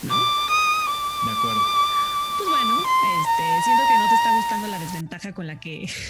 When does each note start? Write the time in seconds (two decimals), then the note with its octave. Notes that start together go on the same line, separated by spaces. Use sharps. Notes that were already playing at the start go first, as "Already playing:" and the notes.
0.11 D6
0.50 D#6
0.89 D6
2.46 D6
2.86 C6
3.26 A#5